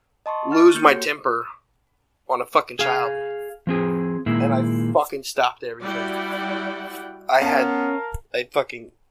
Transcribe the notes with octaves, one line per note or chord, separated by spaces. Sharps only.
D#5 A5 C6 C#6
C#6 F6 A6
A#3 G6 C#7
F#4 G4 A4 C#5
G#4 F5
F3 C4 G#4
A#2 D#3 G#3 A#3 E4
G3 E4 F#4 D5 F#5 G5
B3 C#4 A#4 F5 A5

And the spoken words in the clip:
lose my temper on a fucking child. And I fucking stopped everything. I had, I fucking